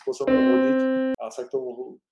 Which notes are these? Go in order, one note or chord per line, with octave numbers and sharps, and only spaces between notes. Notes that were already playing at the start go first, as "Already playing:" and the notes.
C4